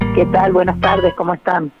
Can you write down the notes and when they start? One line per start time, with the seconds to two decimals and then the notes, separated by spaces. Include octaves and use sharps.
0.01 A1 A2 G3 A#3
0.22 E1 E2 B2
0.66 F1 F3
0.84 D#5 C#6
0.97 C#5 B5